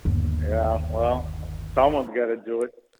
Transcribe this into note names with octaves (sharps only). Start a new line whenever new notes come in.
G1 D#2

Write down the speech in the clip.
Yeah, well, someone's got to do it.